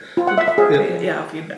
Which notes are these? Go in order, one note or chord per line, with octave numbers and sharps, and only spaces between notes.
F4
F#5
E5
E5
G#4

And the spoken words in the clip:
Gute Frage, ja. ja. auf jeden Fall.